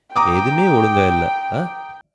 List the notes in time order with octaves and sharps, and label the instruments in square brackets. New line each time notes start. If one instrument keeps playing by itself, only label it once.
[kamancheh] G5 [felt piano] A#5 D6 D#6